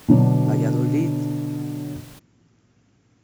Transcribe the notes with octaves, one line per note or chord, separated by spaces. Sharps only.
B2 D3 F#3 D4